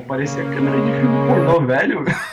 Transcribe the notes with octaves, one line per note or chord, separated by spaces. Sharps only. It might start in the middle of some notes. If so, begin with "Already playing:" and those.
C#3 A#3
C#3 G#3
C#3